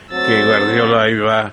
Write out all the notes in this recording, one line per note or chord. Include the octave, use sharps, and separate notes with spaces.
F#3 A3 C4 E6 A6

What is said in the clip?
que Guardiola iba